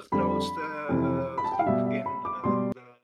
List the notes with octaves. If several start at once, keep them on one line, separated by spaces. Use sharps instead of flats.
F2 D3 G3 B5
F2 C3 E3
B5
A5
G5
F5
B2 G3 E5
E5
B5
D6
B2 G3 C6